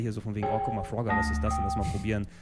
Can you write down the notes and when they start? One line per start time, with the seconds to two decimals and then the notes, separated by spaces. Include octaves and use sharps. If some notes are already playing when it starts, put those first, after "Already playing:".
0.43 G#4 C#5 G5 G#5
1.09 D2 A3 A5 D#6 A#6
1.46 G5 D#6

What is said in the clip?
hier so von wegen, oh, guck mal, Frogger, was ist das denn, lass mal probieren.